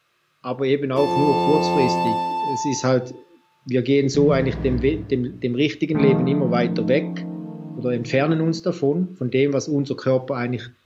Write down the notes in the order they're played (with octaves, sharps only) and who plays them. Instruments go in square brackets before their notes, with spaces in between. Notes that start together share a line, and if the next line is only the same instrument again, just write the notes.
[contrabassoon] F2 [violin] A5
[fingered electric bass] D3 E3
B1 G#2 E3 D4
[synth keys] D#3 F3 A3 C#4 D#4